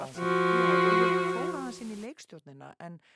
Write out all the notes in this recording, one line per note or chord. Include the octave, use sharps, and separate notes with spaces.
F3 F#4